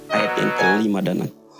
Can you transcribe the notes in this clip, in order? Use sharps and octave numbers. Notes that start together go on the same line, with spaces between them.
B2 F#3 D#5
G#5